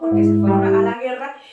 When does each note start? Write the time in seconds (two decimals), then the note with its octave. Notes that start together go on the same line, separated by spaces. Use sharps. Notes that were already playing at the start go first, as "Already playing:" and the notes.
Already playing: E4
0.11 G#2
0.47 G3